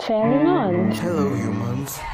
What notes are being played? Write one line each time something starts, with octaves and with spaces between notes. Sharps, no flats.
D3
A2
G2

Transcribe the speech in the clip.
faring on Hello, humans.